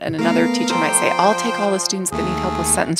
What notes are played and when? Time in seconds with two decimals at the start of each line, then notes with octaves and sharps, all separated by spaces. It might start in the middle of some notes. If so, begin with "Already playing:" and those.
0.19 A3 B3 A#4 F5
0.70 F3 A4 C5 D5 G5 A#5
2.12 D#2 A3 G#4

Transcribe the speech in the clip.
And another teacher might say, I'll take all the students that need help with sentence